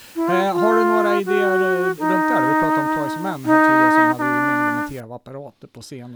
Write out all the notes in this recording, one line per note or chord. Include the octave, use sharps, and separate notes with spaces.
E4
F4
F4
F#4
D#4
D#4
D#4
D4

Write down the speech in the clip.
Eh, har du några idéer eh, runt där? Vi pratade om Twice Men här tidigare som hade ju mängder med tv-apparater på scen